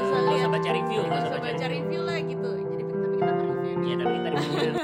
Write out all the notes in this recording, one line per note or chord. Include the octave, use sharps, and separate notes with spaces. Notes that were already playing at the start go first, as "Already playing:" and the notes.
Already playing: G3 C6
E3
A5
E3
A#3 G5
E3
F5
E3
E3
G3
E3
G3
E3
G3
F3 F5
F3
F3
A#3 F#5
D3
A#3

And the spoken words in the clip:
usah nggak lihat usah baca review nggak usah baca review, review lah gitu. Jadi tapi kita nge-review nih. ya tapi kita reviewnya